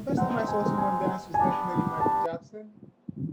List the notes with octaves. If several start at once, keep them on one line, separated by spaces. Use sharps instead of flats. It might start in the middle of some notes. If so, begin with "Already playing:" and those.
G#3 C4 D#4 F#5
G#5
G#5
G#5
G3 B3 D4 G4 A5
A5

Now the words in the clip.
first time I saw someone dance was definitely Michael Jackson.